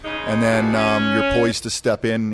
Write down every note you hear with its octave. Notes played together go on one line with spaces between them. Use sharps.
C#3 G#3 D#4
E3 F3 G3 G#3 E4 F#4
C#4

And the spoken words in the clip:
and then um, you're poised to step in.